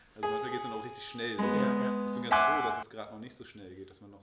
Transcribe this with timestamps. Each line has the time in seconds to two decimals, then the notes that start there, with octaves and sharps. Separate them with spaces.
0.23 G#4
1.38 G#3 B3
2.31 E5 F#5 G#5 C6 D6 F#6